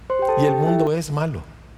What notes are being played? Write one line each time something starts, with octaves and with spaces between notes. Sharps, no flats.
C5 C6
G4 G5
A4 A5
G4 A4 G5
E4 E5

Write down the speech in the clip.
Y el mundo es malo.